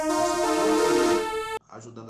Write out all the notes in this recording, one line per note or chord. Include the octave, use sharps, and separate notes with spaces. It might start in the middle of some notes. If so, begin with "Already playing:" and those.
Already playing: D#4
F4
A4
A#4
A4